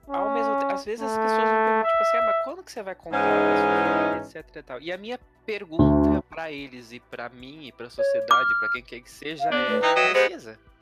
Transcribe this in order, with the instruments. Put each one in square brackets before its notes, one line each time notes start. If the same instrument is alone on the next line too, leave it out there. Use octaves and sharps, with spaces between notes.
[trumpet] C#4
A3
E5
[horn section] G#2 E3 G#3 C#4 D#4 E4
[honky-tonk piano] D2
[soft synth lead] C#5
[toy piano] D6 [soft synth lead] F6
[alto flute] F5
[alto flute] B3 [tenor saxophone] D4
[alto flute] A3 [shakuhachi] B4
[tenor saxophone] E3 [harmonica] D#4 [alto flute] G5
[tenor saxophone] F#3 [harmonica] D#5 E5
[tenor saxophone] G#3 [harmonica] B3 [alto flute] G4 [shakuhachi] C5